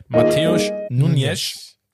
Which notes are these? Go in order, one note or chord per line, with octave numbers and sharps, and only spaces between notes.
D#3 A#3 F4 G#4 D#5
G3 A#3 D#4 G#4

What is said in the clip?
Matthäus Nunes